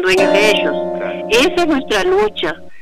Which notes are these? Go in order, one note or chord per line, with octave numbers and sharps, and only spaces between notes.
F2 F#3 D4 F4 D#5 F5